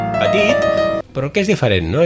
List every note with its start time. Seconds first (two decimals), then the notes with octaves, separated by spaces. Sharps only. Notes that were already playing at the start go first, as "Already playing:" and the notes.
Already playing: A1 A2 F#3 F5
0.14 E5
0.25 D#5
0.38 D#5
0.49 D5
0.62 D#5
0.77 D#5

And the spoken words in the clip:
petit, però que és diferent, no?